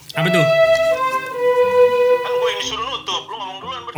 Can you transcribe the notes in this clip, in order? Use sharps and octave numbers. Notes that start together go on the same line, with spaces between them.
E5
C5
B4